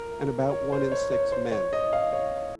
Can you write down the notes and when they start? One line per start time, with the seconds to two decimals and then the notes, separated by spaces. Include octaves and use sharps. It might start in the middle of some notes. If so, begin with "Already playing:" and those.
Already playing: A#4
0.51 C#5
0.72 C5
0.92 C#5
1.12 C#5
1.32 C5
1.51 C#5
1.73 D#5
1.93 F5
2.13 C#5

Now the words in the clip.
and about one in six men.